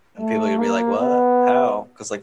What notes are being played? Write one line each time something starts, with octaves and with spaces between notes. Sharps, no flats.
A3
A#3
B3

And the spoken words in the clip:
and people are gonna be like, "What? How?" Because like